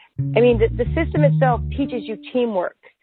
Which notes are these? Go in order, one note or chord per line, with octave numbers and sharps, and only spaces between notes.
C#3
A#1
D2
D#3
D2
D4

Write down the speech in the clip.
I mean, the, the system itself teaches you teamwork.